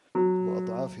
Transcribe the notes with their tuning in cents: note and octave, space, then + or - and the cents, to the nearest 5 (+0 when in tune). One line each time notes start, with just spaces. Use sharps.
F#3 -10